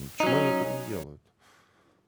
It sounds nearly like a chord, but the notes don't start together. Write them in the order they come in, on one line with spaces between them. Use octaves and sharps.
D#4 F#3 C#4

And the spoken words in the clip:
Но почему они этого не делают?